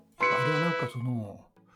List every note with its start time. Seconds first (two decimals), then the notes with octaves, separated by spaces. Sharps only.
0.21 E4 B4 C6 C#7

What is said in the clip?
やっぱあれはなんかその、